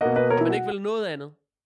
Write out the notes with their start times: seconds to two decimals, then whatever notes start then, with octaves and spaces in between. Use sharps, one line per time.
0.01 B2 A#3 D#5 F#5
0.16 B4 D#5
0.30 A#4 C#5
0.41 E4
0.50 F#4